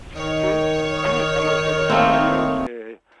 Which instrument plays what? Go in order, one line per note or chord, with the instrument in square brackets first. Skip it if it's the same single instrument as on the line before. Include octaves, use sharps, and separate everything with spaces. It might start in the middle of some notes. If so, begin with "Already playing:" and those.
[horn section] D#3 [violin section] C#5
[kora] A3 A#3 C4